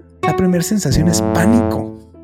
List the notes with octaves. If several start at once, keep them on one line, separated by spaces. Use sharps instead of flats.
F#4
F#2 A2 A#3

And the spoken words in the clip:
la primera sensación es pánico.